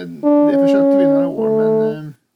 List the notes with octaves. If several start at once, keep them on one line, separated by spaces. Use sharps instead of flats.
D4
C#4
A3